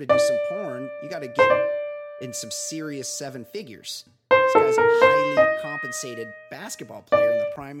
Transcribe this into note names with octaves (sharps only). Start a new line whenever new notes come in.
D5
C5
D5
C5
A4
A#4
C5
D#5
D5